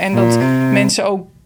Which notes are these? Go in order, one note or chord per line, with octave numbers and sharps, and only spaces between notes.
A#2
C3